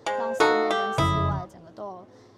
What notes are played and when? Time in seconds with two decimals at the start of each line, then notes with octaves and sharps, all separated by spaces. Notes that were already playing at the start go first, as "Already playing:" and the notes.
0.06 G#3 C5
0.40 D#4 F#4 A4 F5
0.71 G4
0.98 F#1 F2 C#3 E4 D#6